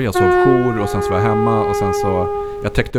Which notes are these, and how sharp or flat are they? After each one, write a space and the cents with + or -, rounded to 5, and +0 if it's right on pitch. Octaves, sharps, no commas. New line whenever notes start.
F#4 -45
G#4 -30